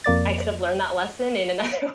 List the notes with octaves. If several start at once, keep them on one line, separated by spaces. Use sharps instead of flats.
F2 A#3 D5 A6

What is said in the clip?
I could have learned that lesson in another